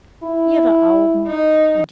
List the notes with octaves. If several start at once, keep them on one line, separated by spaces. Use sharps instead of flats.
E4
D#4